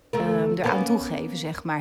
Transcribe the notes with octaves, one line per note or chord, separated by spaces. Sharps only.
D2 A3 A#4
A#3 B3 C#4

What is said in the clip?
um, eraan toegeven, zeg maar.